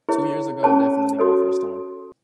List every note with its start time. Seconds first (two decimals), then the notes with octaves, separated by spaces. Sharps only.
0.09 E4 G#4 C#5
0.63 C#4 G#4 C#5 A5
1.19 F#4 A4 C#5